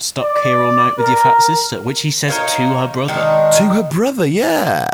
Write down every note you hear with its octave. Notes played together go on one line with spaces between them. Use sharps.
D5
A#4
D#4 A#4 C#5 F5
D#3 G#3 D4